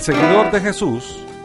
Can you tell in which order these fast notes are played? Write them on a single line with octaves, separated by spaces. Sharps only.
G3 D4 F3 B3 E4